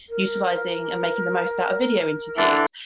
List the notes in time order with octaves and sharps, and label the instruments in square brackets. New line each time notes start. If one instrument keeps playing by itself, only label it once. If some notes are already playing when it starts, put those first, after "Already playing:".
[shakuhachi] A#4
[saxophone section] D3 E3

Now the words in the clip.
utilizing and making the most out of video interviews